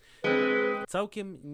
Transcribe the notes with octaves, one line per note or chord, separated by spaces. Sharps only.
G#3 C4 B4